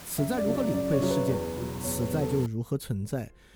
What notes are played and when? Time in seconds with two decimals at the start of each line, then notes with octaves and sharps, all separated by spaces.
0.18 F#2 E5
0.37 D5
0.46 C#3 F#3
0.55 D5
0.73 F#2 D5
0.92 C#5
1.01 C#3 F#3
1.10 B4
1.28 E2
1.56 B2 F#3
1.84 E2 C#5
2.02 B4
2.12 B2 F#3
2.21 A4